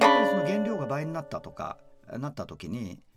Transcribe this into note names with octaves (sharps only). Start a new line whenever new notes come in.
C#3 D4 B5